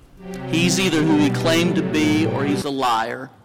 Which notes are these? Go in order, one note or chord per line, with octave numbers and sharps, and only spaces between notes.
C3 F#3 G4
B2 G3 G4
A2 F#3 A4
B2 G3 G5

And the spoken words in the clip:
He's either who he claimed to be, or he's a liar